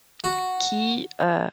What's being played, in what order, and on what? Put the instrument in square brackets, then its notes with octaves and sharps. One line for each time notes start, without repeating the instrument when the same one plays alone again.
[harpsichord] F#4